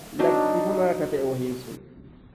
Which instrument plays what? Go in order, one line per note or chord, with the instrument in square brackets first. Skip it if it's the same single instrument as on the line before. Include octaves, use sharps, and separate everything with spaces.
[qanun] F#3 D4 D#4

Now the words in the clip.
lakkifamaa ka ta'e wahiin sun.